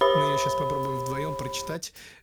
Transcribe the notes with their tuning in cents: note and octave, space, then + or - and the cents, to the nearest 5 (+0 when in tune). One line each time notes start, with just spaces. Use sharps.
G4 +20 C#5 -45 B5 +10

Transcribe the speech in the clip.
Мы ее сейчас попробуем вдвоем прочитать